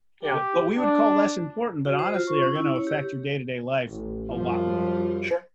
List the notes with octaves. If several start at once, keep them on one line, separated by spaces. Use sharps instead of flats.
G4
D4
F#4
C5
F4
C#6
C#4
E4
C#5
G4
A1
F#2 F3 G3 F4